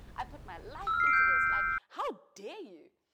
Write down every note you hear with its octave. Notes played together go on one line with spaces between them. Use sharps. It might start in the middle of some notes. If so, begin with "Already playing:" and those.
E6
F6
C7
D7
G6